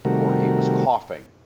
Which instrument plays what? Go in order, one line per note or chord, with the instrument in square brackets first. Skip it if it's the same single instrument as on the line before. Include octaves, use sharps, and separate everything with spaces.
[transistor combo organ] C3 D#3 G3 A3 F#4 A#4